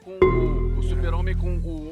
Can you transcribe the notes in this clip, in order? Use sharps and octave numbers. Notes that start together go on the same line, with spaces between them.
E1 E2 F#4